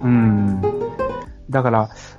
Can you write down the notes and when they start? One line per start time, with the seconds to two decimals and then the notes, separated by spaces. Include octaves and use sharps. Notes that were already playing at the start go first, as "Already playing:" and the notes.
Already playing: E2
0.14 G3
0.38 B2
0.63 E2 G#4
0.81 A#4
0.86 E2
0.99 C5
1.09 B4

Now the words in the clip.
うん。だから、